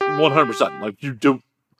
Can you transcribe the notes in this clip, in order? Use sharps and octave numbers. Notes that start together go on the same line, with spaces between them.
G4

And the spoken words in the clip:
One hundred percent. Like you do.